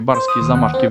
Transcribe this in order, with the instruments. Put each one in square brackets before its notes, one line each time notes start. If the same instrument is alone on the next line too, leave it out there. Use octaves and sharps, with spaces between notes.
[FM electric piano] C5
D#6
D#2
F#5
C4